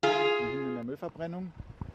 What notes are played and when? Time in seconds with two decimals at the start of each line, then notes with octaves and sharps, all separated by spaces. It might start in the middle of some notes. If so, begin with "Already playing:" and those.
0.03 F4 G#4